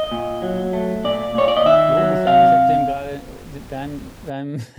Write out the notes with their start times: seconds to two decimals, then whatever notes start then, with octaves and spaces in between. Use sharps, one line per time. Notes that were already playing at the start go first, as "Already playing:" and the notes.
Already playing: D#5
0.11 A#2
0.42 F#3
0.73 A3
1.04 A#2 D5
1.35 A#2 C#5
1.48 D5
1.57 D#5
1.66 D#3 E5
1.97 F#3
2.27 C3 F5